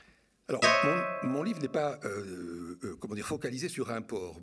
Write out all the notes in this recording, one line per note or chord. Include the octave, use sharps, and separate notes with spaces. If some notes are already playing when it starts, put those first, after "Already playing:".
C5 C#5 D#5 E5